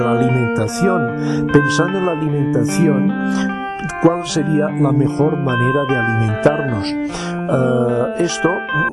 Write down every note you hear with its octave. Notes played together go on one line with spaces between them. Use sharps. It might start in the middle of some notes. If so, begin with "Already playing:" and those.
Already playing: A#3 G4
A#4
A#3
D3
C5
A4
D3
G3
C4
G4
F4
G3
D3
F3
C5
G4
A3
D4
F3
A#3
A3
G4
C5